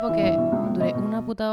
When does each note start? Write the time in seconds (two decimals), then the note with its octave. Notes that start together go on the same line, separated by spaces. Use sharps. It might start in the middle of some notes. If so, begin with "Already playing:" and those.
Already playing: E5
0.09 E3
0.23 G2
0.38 B2
0.52 C#2
0.66 C#2
0.80 B2 D#5
0.95 B2